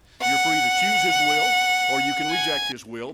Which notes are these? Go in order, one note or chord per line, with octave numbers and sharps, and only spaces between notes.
F#5
G#5